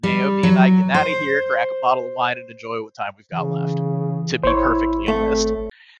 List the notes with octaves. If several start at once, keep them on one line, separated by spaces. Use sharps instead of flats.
G3
F#3
C5
C#3 E3
G#1 E4 C5 C#5
A3 C4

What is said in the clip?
Naomi and I get out of here, crack a bottle of wine, and enjoy what time we've got left. To be perfectly honest.